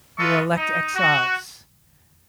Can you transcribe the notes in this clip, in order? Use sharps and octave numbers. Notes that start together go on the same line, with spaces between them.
F4 A4 B4 D#5 C#6
D#4
F#4